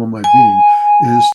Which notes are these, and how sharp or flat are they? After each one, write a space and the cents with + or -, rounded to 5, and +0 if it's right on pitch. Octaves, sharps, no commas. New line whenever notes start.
G#5 -5